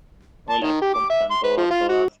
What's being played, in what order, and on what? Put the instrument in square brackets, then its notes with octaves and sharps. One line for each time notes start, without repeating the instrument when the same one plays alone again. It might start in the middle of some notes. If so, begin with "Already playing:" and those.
[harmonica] A5
D#3
G4
D6
E5
C6
B4
F3
F4
F#4